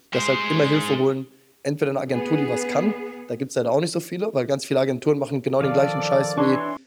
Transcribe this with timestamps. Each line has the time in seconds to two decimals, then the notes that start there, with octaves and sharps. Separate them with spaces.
0.13 G#3 C5
2.10 B3 G#4
5.60 D#3 F3 A4 D5 F5
6.38 E3 D4 C#5 C6 C#6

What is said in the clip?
Deshalb immer Hilfe holen, entweder eine Agentur, die was kann, da gibt es leider auch nicht so viele, weil ganz viele Agenturen machen genau den gleichen Scheiß wie